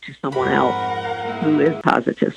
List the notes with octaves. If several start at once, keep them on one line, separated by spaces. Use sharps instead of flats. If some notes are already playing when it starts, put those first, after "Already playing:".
F2 G#2 A#4 F#5 B5
G#3 A#3 E4